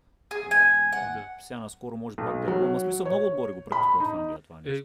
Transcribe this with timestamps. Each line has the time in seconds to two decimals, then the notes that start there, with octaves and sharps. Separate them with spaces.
0.31 G#4
0.51 G#5
0.92 F#5
2.18 B1
2.48 F#3
3.05 C#5
3.72 B5
4.00 D#4